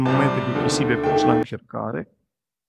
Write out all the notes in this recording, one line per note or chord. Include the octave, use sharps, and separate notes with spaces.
C2 C3 G3 A5
D#2 D3 F3 A3
D#2 D#3 A3 G5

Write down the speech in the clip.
momente decisive puși la încercare,